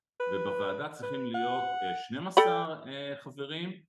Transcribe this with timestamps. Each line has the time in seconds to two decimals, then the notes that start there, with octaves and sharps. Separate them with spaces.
0.20 B4
1.03 B4
1.34 F#5
2.37 A4 D5 G5 B5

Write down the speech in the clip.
ובוועדה צריכים להיות 12 אה, אה, חברים